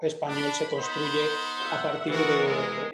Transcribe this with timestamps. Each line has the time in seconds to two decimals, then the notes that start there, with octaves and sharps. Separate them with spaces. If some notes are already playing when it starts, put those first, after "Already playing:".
0.28 D4 B5
0.78 B3 D#4 C5
1.61 E5 F#5
2.10 E3 B3 F#4 A#4
2.45 G#3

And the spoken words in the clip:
español se construye a partir de